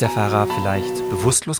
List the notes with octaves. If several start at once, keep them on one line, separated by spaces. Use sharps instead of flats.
B2 G#5 A#5
F#3
B2 A5 B5
B2
B2